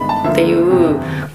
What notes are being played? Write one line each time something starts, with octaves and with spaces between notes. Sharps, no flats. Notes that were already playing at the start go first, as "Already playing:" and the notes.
Already playing: G2 D#3 G#3 B3 D4 B5
A5
D2 D3 F3 A#3 E5
F#1 E2 C3